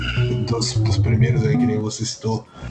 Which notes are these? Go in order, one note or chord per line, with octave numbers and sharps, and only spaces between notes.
B2
A2
G2
B2
C3
D3
B3